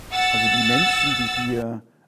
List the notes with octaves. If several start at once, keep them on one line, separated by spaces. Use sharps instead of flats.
F#5 E6 A6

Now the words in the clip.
also die Menschen, die hier